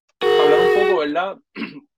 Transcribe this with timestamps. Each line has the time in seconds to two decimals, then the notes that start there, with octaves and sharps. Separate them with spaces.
0.23 F#4 G#4 A#4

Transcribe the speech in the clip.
hablar un poco, ¿verdad?